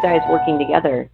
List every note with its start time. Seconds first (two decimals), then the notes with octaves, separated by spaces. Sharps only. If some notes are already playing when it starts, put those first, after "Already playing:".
Already playing: A5 B5
0.10 F#5
0.26 F#5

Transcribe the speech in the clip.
guys working together